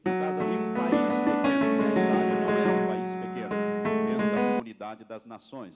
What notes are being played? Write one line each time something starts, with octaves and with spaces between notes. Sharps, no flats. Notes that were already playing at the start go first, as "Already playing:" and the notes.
F#3
A3
B3
D4
B3
D4
C#4
A3
G#3
F#3
F#3
G#3
G#3
F#3
G#3
A3
G#3
B3